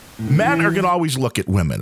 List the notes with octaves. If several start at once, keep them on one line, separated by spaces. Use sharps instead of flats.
A2
D3
D#3
E3